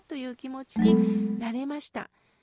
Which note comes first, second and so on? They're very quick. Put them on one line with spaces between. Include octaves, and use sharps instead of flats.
A3 F#3 G#3 A4 B3